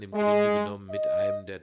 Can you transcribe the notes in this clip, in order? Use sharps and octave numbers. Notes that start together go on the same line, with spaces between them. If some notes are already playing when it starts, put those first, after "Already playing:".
G#3
D#5